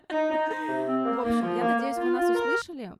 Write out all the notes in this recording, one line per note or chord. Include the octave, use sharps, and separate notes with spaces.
D#4
D#4
D#4
C3
C4
A#3
A#3
F3
A#3
A#3
F4
F4
A#4